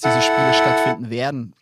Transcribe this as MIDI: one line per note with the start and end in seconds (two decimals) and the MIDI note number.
0.04 0.91 64
0.04 0.91 69
0.04 0.91 78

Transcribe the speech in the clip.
diese Spiele stattfinden werden.